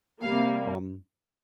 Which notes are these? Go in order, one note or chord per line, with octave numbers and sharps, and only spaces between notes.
C3 G3 A#3 F5